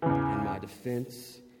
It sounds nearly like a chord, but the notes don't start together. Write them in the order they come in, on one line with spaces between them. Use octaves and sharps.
E3 C#3 E2